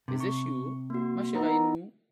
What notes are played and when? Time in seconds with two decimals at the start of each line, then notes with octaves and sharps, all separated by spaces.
0.08 C3
0.20 C#6
0.90 A#3 F#4
1.34 B3 D#4 A#4